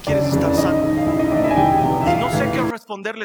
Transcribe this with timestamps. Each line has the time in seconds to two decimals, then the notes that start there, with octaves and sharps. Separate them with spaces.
0.07 F#1 D4 D5
0.32 F2 C#3 E3
0.57 A#1 D#4 D#5
0.82 G#2 D#3
0.98 F5
1.06 A#1 E4 E5
1.19 D#4 D#5
1.32 A2 E3 D4 D5
1.44 E4 E5
1.51 G#5
1.56 E1 G4 G5
1.81 E2 C3 E3
2.02 E5
2.06 A#1 F4 F5
2.32 A2 E3